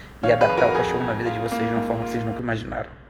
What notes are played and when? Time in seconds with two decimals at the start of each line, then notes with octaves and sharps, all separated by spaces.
0.23 D#3 C#5 F5
0.40 G#4 B4
0.49 F2
0.57 F#4 A#4
0.75 F2 G#4
1.01 F2
1.25 F4
1.52 A#3
1.76 G#2
2.02 F4